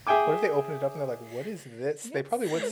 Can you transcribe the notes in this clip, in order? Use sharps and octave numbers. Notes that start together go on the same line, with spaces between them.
G#4 E5 G5 G#5 D6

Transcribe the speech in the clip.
what if they open it up and they're like, "What is this?" They probably would